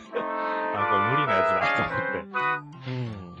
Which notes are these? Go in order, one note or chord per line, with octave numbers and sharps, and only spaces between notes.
A3 C4 D#4
D4 F4 A4 B4 D6
G#4 A#4 B4 E5
C#4 D4 G#4 D#5 F5 G#5
C4 C#4 B4 C5
F#4 B4 D#6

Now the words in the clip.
あ、これ無理なやつだと思って、うん。